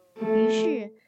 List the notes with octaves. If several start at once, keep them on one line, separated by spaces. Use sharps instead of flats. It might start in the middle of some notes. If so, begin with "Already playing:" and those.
A3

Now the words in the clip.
于是，